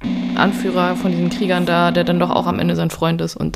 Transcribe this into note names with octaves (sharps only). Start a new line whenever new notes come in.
F#3 A#3 B3 C#4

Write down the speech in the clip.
Anführer von diesen Kriegern da, der dann doch auch am Ende sein Freund ist und